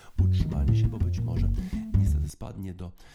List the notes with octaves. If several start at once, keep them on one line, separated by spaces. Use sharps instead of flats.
F#2
D#3
C#2
A2
A#3
F2
A#2
F#1
F#3
A3
G2
D2